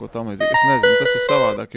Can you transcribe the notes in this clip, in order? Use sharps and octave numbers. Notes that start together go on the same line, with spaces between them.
D#5
A#5
B4
B4
C5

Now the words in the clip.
ko tamlīdzīgu. Es nezinu, tas ir savādāk.